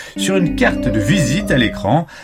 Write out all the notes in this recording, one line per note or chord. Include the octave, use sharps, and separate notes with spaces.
G3 D4
D4
C4
G1
D4
G1 D5
C5
G3 D5
A#1 D#5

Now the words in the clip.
sur une carte de visite à l'écran.